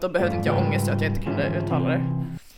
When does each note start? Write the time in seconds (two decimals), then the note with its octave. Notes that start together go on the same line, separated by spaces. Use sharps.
0.19 E2 G2 A3 F4 D5
0.45 G#2 C#3 F3 G3 B4 G5
1.26 G#2 D3 E3 F3 C#4 E4
1.70 C3 E3